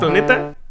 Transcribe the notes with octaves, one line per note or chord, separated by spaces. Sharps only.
D3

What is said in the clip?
planeta.